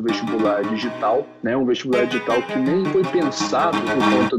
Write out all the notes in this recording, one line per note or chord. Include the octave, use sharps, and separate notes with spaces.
G2
G2
G#2
G2
G#2
B2
G#3
B3
C4
G#3
F3
D3
C3
G#2
G2
G#2
G2
G#2
G2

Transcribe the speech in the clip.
vestibular digital, né? Um vestibular digital que nem foi pensado por conta